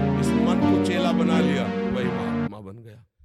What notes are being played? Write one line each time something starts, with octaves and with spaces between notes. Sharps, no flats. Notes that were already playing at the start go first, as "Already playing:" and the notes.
Already playing: E2 C#3 G3 A#3
E4
G2 F#3 A#3 D4
C#4
G2 F#3 A#3 B3
A#3
F#2 D3 A#3